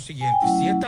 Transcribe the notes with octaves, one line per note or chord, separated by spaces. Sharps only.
G#5
G5
F#3 A3 C#4 E4 F#5